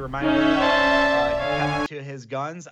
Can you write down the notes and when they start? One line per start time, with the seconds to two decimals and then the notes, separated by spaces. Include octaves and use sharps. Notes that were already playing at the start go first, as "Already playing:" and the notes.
0.21 C#4 D#4 E5
0.60 C5 D5 A5
1.38 D3 C#5 F5 G#5